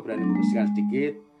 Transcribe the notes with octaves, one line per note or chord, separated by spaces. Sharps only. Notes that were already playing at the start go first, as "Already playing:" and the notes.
C4
F#3
D4
A#3
G#3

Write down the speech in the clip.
berani membersihkan sedikit,